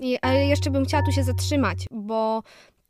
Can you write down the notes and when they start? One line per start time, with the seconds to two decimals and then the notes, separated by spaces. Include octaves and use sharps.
0.24 F#2
0.94 F#2